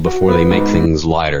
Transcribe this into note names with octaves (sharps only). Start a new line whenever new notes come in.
F#4
B3
G#2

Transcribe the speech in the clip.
before they make things lighter.